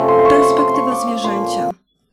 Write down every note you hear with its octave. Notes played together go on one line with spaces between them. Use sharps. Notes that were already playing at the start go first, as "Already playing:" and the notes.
Already playing: C3 F3 A3 C#4
C6
C6
C#6
C6
C6
C#6
D6
C#6
A#2 F3 A#3 C6